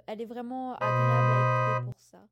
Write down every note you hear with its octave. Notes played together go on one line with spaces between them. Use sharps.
B2 C5 D#5 B5